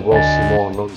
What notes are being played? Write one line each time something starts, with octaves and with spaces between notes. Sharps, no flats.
D2 D#5 G#5 A6